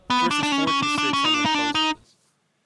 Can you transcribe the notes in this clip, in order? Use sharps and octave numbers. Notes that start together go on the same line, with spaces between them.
B3
D4
D4
C#4
C#4
D4
D4
C#4
D#4
D4
D#4
D4
D#4